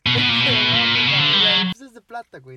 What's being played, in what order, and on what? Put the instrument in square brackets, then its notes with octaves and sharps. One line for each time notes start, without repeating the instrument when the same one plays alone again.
[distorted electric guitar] B2
B2
A#2
B2
B2
A#2
B2
C#3
D3
G3
F#3